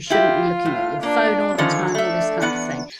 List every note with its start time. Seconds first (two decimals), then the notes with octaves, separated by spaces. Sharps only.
0.10 E4 F4 G4
0.66 A2
1.03 A#3 D4
1.58 D3 D#3 F3 C#4
1.95 A3 D4 E5
2.41 E2 B3 F#5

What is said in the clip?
shouldn't be looking at your phone all the time, all this kind of thing.